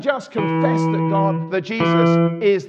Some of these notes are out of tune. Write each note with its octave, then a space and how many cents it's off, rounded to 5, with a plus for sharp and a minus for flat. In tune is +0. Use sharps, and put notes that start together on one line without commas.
E3 -25
E3 +30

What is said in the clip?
just confessed that God, that Jesus is